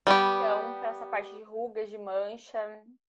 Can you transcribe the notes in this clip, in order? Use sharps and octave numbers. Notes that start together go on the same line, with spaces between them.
G3 B3 G4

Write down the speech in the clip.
Então, para essa parte de rugas, de mancha,